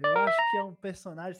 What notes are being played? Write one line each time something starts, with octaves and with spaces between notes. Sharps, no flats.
D5
A#4
E5
A#5